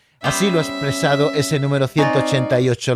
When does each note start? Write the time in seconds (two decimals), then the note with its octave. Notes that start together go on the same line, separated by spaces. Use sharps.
0.24 G3 B3 C#4 C5 E5
1.98 C4 D#4 F4 F#4 D5 G#5